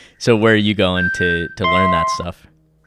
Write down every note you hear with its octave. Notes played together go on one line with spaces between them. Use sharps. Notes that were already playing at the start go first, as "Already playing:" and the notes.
G6
E5 C6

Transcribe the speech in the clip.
so where are you going to to learn that stuff?